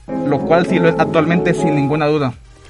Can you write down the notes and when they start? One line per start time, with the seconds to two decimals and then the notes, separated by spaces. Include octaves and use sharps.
0.08 E3 G#3 C4
0.37 C#3 F#3 A3
0.67 E3 C4 E4 A4
0.97 F#2 D#3 G#3
1.27 D#3 A3 C#4 F#4
1.57 F#3 C#4 E4 G#4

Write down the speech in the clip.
lo cual sí lo es actualmente sin ninguna duda.